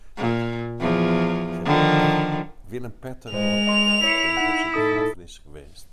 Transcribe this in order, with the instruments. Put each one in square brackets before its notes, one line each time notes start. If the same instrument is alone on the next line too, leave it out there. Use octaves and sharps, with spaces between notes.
[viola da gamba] A#2
E2 F3
D3 D#3 F3
[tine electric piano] A2 C5 D#5 [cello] G#3 [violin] F7
[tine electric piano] D#5 C6
[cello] E4 [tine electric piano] C#5 C#7
[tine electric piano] D#4 F#5
[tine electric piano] A2 D#4 D#6 [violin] A4